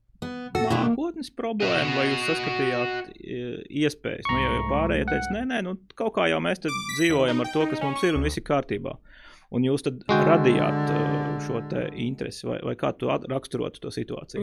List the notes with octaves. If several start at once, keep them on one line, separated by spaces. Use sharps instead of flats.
B3
F#4 A4
B2 A3 D4 E4
A#3
F#4 D#5
C2 G#2 A3 A#5 C#6
F#5
D6
B6
D#2
D#4
G5
D#4
C#4
C#6
D2
D3 G#3 F#4 G5